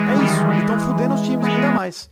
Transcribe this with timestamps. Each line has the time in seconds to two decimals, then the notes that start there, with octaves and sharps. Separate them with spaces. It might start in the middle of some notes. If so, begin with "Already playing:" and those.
Already playing: E3 G#3
0.15 D#3 G3
0.47 E3 G#3
1.42 G#3 B3